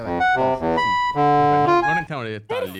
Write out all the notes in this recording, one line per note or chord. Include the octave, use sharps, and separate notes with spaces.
F2
F#5
C3
E2
B5
D3
F4
G#5